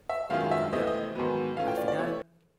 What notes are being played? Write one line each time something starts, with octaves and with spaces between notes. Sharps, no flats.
E5
F#2 D#3 G#3 C#4 F4 F5
E5
C3 E3 A3 C4 D#5
D#5
G#2 D#3 F#3 B3
E3 A3 C#4 F4 F5
G5
D5
D5
C3 E3 A3 C#5